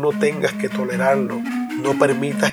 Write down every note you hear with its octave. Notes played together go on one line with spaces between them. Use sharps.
G#3
F#3
G#3
G#3
F#3
G#3
A#3
C#4
B3
D#4
D#4
C#4
A#3
G#3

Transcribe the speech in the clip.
no tengas que tolerarlo. No permitas